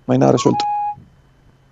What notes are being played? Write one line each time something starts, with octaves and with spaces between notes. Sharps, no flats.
C#6
B5
G#5